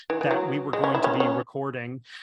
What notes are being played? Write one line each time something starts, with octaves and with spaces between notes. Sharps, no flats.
E3
E3
F#3
G#3
C#4
E4
C#4
C#4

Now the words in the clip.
that we were going to be recording.